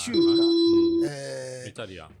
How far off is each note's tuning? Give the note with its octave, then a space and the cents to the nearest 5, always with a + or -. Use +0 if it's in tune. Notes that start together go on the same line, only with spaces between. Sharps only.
E4 +30